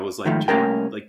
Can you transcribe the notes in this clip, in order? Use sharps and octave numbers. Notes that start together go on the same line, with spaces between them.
G#2 D#3 F3 A3
C2 A3 A#3 C#4 A#4 G5